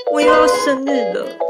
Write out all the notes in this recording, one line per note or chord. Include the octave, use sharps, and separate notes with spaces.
B4
C6
B4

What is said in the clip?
我又要生日了！